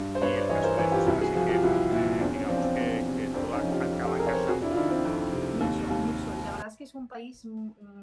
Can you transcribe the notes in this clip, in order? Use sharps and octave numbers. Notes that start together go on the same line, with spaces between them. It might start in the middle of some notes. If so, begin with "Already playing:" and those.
Already playing: G2
C5
G2 B4 C#5
C5 D5
E3 C#5 D#5
A#4 C5
E3 B4 C#5
F4 G4
C2 E4 F#4
F#4 G#4
F3 F#4 G#4
F4 G4
C2 E4 F#4
A#2 E4 F#4
E2 C4 D4
C#4
F3 C4 D4
C4
E2
C3
F2 C4 D4
C#4 D#4
F3
F4 G4
F2
G4 A4
C3 G#4 A#4
C#5
A#4 C5
F2 F#4 G#4
D4 E4
F4
D#3 D4 E4
C4 D4
F2
C3
D#2
D#2